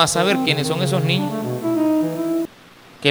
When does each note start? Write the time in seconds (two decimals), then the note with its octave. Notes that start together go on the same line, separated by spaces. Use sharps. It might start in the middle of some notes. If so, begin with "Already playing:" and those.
0.14 D#3
0.29 C4
0.47 C#3
0.64 D#3
0.76 C#3
1.18 D4
1.30 A3
1.44 B2
1.63 E4
1.76 D#4
2.02 E3
2.17 E4